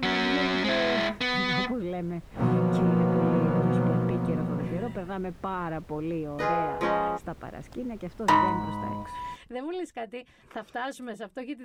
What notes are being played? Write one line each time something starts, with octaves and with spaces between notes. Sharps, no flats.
F#3 C#4
G#3 E4
B3
B2 D#3 F3 F#3 A#3 B3
F4 G#4 B4 D#5
F3 G#3 C#4 D#4
G#2 B5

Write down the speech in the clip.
βγαίνει και, όπως λέμε, και είναι πολύ, πώς να σου πω, επίκαιρο αυτό το καιρό. Περνάμε πάρα πολύ ωραία στα παρασκήνια και αυτό βγαίνει προς τα έξω. δεν μου λες κάτι, θα φτάσουμε σε αυτό γιατί.